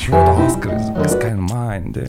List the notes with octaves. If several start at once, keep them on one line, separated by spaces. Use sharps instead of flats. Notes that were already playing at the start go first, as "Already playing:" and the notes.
F2 G4 B4 E5 G#5
C4 D#4 E4
G3
A2 D#5
D3 D#3 F#3
F#4 B4 D5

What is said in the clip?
Шууд Oscar is kind of mine тэ.